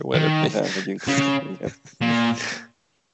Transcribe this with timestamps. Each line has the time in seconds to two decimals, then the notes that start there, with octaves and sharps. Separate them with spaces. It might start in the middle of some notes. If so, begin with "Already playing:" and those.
0.15 D#3
1.08 C#3
2.01 A#2